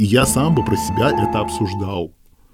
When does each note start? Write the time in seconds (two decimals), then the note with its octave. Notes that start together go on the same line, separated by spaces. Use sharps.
0.22 D#2 G#3 A3 A5
1.08 F4 G#5